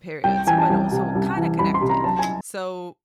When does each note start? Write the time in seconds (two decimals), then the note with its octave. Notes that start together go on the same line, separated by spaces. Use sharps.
0.24 C2 G5
0.47 E3 G#5
0.58 A5
0.70 C2
0.92 C3
1.15 C2
1.37 E3
1.59 C2 B5
1.74 C6
1.81 C3
1.89 A#5
2.04 B1 A5
2.19 G#5